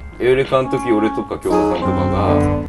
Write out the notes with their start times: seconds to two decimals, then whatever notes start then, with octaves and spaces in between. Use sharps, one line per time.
0.64 C#4
1.50 F#3 D#4 G#4 D#6
1.82 F#2 C4 C5
2.25 D3 B3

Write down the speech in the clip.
エウレカの時俺とか京田さんとかが